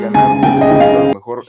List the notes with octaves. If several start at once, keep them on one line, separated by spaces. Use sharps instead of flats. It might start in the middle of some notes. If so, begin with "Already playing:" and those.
Already playing: G#3
C#3 G#5
C#3 G5
D#5
C#3
F5